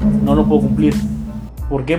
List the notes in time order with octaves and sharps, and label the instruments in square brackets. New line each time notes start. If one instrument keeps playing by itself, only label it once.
[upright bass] D2 G#3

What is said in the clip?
no lo puedo cumplir. ¿Por qué?